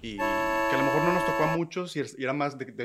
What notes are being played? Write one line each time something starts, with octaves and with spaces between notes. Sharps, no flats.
E4 C#5 A5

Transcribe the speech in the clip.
Y que a lo mejor no nos tocó a muchos y, era más, de, de